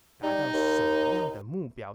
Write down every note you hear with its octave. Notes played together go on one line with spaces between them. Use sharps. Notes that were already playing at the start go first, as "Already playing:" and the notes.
G3 D#4
D#2